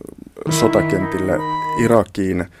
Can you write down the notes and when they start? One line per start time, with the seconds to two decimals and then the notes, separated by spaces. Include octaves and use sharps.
0.47 D#3 E4
1.00 D#4
1.38 B5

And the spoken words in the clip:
sotakentille Irakiin.